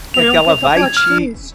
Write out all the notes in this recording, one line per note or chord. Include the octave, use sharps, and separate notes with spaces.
F7
G#6
F6